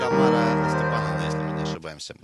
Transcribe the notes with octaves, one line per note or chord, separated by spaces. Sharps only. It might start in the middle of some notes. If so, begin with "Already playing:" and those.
Already playing: A#4
D#2 D#3 G3
A#4
C5
C5